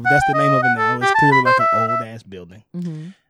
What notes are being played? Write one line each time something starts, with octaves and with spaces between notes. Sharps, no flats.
F#5
G5
D#5
F#5
A4
G4
A5
B5
C5
E5
E5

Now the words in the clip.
That's the name of it now. It's clearly like an old ass building, hmm